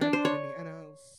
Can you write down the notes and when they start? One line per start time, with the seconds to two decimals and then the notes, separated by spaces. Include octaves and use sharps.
0.01 D4
0.13 C5
0.25 C#5